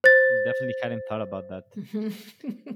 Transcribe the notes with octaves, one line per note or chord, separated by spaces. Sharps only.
C5 A6